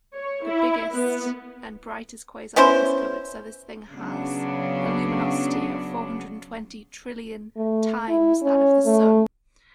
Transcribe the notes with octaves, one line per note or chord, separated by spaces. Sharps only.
C#5
E4
B3
B3 C#4 E4 C5
C#3 F#3 B3 D4
A3
E4
C#4
A3